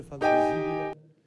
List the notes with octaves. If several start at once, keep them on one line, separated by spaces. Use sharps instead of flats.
D#4 G4 D#5 G5 G#5